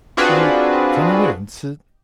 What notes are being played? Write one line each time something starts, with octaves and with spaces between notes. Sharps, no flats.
C4 D4 F4 F#4 G#4 B4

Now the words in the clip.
就是常常会有人吃